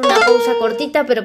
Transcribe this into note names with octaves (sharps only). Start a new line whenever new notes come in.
C#5
G4
A4
F5
A#4